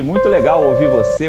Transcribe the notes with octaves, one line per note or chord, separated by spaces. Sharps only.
C5
C#5
D5
D5